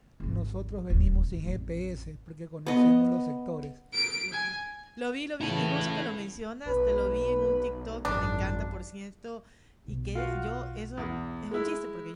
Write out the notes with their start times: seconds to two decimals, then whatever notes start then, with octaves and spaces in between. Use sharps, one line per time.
0.20 G#1 D#2
0.90 D#1 D2
1.31 D#2 D#3
1.45 A1 F2
2.67 B3 D#5
3.94 D7
4.33 G#5
5.41 C#3 E3 E4 A4
6.66 B1 B4
8.05 G#1 F#2 D4
9.88 B1
10.15 F4 F#4
10.97 E2
11.51 G#3 E4